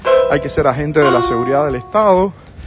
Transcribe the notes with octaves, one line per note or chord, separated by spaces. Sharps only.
G#3 B4 C5 E5
F4 F#4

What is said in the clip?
hay que ser agente de la seguridad del Estado,